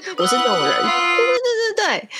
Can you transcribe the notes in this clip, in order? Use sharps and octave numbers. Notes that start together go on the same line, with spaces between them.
B4 F#5 D#6 E6 F#6 G7
F4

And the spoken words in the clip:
我是这种人。对对对对对。